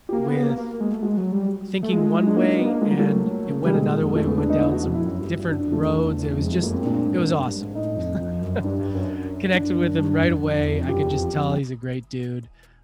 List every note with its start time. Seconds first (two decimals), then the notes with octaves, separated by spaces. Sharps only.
0.09 G4
0.13 A#3 F#4
0.28 B3
0.43 A#3
0.58 A#3
0.80 G#3
0.93 A3
1.02 G#3 F#4
1.17 F#3
1.32 G3
1.83 A3
1.92 G#3 F4
2.14 E4
2.27 D4
2.36 A#3 D#4
2.59 B3
2.66 A#3
2.81 G#3 A3
2.90 F#3 A#3
2.97 G3 A3
3.12 F#3
3.27 F#3
3.49 C#3
3.65 G3
3.71 B2 G#3
3.86 A#2
4.01 F2
4.15 E2 A3
4.27 B3
4.38 D4
4.50 D#4
4.61 E2 E4
4.72 F#4
4.83 F2 F#4
4.94 E4
5.06 F#2
5.20 G2
5.35 G2
5.51 F#2 D4
5.65 F2
5.72 A3
5.80 E2
5.95 E2
6.18 E2
6.40 F2 G#3
6.52 A3
6.62 F#2 A#3
6.74 C4
6.85 A#2 D4
7.07 G#2
7.29 F#2
7.45 G2
7.60 G#2
7.74 A2 D#4
7.97 F2
8.20 F2
8.42 F#2
8.64 G2 D4
8.79 G2
8.94 F#2
9.54 D4
9.98 G2 D4
10.21 F2
10.44 F2
10.59 E2
10.74 F2
10.88 F#2 G4
11.03 E2
11.18 F2
11.33 F2